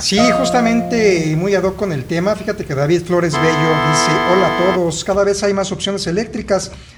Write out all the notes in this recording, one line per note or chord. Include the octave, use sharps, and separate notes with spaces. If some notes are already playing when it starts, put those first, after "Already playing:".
F3 D#5 F5
B3 E4 A4 C6